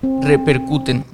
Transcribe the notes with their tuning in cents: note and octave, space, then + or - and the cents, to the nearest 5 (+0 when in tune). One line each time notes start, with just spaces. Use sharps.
C4 +25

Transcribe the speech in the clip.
repercuten.